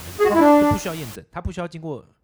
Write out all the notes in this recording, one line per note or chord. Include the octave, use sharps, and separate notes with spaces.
G#4
F#4
G#3
E4
D4